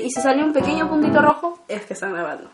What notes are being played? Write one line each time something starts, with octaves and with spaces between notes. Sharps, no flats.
E5 G5
C2 F#3 F#4
G#2 C3 E3 A3